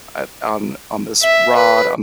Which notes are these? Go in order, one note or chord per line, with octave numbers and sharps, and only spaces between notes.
E5
B4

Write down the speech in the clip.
at, on on this rod on